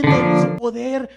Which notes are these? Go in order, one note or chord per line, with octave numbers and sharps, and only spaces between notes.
D3 F3 A#3 D4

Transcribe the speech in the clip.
en su poder